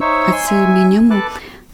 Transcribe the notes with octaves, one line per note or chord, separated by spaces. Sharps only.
D#4 C5 C#5 E5 C#6 E6
G#5 C6 E6
E5 G#5
A4 B4 A5 D6 F#6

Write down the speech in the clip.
atsiminimų.